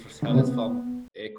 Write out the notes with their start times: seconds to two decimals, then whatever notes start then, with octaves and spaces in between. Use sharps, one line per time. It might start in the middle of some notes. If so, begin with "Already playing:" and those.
0.22 D3
0.29 B3
0.35 C3
0.41 B3